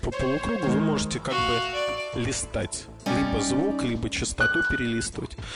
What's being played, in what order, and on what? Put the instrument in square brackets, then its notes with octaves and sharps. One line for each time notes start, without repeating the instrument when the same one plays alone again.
[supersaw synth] C5 C#5
[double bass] D#3 G#3
[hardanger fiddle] F#4 F5
D5
[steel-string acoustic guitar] G3 C#4 D#4 D5
[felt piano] F#6